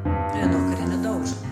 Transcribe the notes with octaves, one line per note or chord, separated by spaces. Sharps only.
G2
F#2
F2